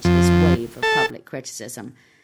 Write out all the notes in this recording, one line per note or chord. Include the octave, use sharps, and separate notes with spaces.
F2
A4